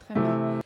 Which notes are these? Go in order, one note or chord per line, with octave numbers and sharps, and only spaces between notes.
C3 E3 A3